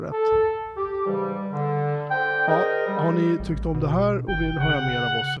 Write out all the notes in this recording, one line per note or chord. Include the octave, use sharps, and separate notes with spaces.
A4
G4
G#2 C#3 E3 G3
D3
D3 C5 G5
G#4 A#4 C5 D#5
G3
A1
B2
G1 G5
C#3 F#5